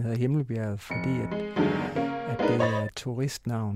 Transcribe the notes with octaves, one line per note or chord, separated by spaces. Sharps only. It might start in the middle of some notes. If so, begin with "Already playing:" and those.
F1 C#7
G#3
E2 G2 D3 D#3 F#3 G#3
C#3 A#3 C#4
G#3 B3 D4 D#4 A#4 B4
C5 C#5 D#5 B5 A6